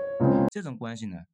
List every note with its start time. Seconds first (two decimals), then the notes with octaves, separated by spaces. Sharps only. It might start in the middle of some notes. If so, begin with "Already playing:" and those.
Already playing: C#5
0.20 C#2 C#3 G#3 C4